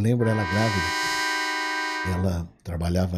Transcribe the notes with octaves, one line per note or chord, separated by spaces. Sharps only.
D#4 F#4 G4 G5 B5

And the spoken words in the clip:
lembro ela grávida. Ela trabalhava